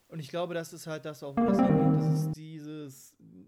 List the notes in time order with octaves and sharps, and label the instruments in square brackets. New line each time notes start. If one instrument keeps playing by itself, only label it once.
[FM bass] A#3
G3
C4
D#3